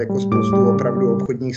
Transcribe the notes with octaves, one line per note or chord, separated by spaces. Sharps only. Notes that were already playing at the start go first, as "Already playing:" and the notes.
Already playing: A2
G3
A2 D6
G3
C#3
G3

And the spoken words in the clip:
jako spoustu opravdu obchodních